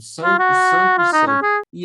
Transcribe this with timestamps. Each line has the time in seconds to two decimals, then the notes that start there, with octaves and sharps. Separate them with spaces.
0.24 F4
0.39 F#4
0.98 F4
1.13 D#4
1.27 C#4
1.42 G#4